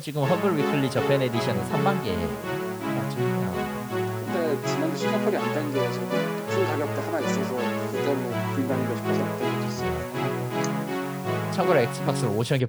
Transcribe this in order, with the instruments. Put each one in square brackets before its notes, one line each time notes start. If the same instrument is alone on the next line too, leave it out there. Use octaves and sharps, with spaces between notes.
[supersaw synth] A2 G#3 A4 C#5
C#3 G#3 F#4 A4
C#3 G#3 F#4 A4
B2 F#3 E4 G#4
C#3 G#3 F#4 A4
A2 G#3
A2 F#3 F#4
C#3 G#3 E4
B2 F#3 F#4
B2 G#3 F#4
A2 F#3 F#4
B2 G#3 F#4
C#3 F#3 E4 G#4
B2 G#3 G#4 B4
B2 G#3 A4 C#5
B2 F#3 B4 D5
C#3 E3 G#3 B4 D5
A2 F#3 A4 C#5
A2 G#3
A2 F#3 B4 D5
A2 G#3 A4 C#5
B2 F#3 G#4 B4
A2 F#3 E4
A2 E3 G#3
A2 E3 G#3 F#4
B2 G#3 E4 G#4
B2 F#3 F#4
B2 F#3 E4 G#4
C#3 E3 G#3 E4 G#4
C#3 F#3 F#4
A2 E3 G#3 F#4
C#3 F#3 F#4
C#3 F#3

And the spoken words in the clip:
지금 Humble Weekly Japan Edition은 3만 개예요 3만 1000개 나왔네요 근데 지난주 싱가폴이 안된 게 저기 높은 가격대 하나 있어서 그것 때문에 긴가민가 싶어서 안된 것도 있어요. 미묘하다라고. 네. 참고로 Xbox는 5,000개